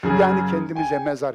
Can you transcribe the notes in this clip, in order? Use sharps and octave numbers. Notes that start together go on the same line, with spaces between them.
F#2 C#3 G#4
G5 G#5